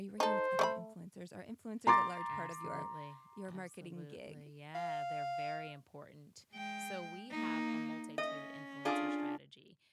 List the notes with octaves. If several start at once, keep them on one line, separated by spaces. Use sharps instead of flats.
D#4 A4 C5
A3 D5 B5
A#5 C6 D6 A6
F5
G#3 G5
A#3 D#4
C#4 D#5
D4 F4 G#4